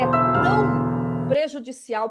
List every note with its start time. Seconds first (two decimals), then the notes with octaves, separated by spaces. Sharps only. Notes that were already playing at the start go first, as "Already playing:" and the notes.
Already playing: E1 E2 D3 C5 C6
0.13 E5 E6
0.34 E1 E2 D3 F5 F6